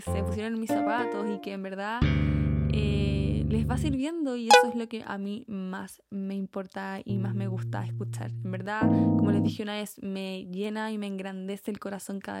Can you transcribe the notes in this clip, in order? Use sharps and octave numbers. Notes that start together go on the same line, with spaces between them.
F2
D4 D5 F5
F4 A#4
D2 G2 C3
B4 G#5
A#2
G#2 E3 A3 A#3 C4 D#4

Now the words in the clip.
se pusieron en mis zapatos y que en verdad eh, les va sirviendo y eso es lo que a mí más me importa y más me gusta escuchar. En verdad, como les dije una vez, me llena y me engrandece el corazón cada